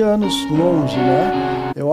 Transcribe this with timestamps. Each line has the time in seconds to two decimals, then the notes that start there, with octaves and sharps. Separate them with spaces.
0.24 C#4 A#4
0.56 C2
0.93 C#4 D4 F#4
1.33 C3 C#4 G#4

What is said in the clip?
anos longe, né? Eu